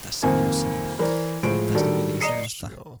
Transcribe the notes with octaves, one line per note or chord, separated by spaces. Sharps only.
C2 F2 D#3 A#3 C5 G#5
E3 E4 A#4 C5 D5
A2 F3 G#3 C5 D7
D#3 F#3 G3 D4 A4
D5 D#5 A#5 D#6 C7 C#7